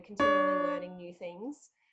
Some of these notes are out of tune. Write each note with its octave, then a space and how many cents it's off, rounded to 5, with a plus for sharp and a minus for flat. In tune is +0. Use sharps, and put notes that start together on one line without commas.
D4 +0 C#5 +25